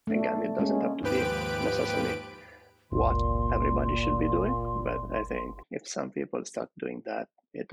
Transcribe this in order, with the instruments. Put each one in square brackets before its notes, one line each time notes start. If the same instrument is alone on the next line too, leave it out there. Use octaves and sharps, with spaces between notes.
[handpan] A3 D4
G#3 A#3 C#4
[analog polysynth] D#2 G#2 F3 G4 B4 D7
[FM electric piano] G1 C#2 [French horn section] A#2 [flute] C6